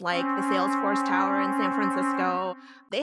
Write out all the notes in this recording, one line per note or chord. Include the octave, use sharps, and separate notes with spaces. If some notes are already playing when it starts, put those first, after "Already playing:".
C4 C#4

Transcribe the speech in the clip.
like the Salesforce Tower in San Francisco, they